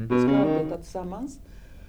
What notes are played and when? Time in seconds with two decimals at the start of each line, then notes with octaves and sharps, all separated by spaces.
0.10 B2
0.27 C#3
0.44 D#3